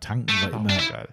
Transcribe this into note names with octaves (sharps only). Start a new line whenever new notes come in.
A3
D4
E4